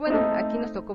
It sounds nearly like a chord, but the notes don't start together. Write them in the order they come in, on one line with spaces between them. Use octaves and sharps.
C4 D#4 A3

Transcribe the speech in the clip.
bueno, aquí nos tocó